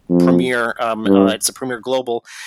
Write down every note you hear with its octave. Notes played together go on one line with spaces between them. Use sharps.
F2
G2